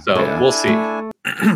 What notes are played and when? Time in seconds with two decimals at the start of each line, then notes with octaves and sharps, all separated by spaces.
0.15 D4 E4 A4 G#5
0.67 A3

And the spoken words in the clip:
so yeah. we'll see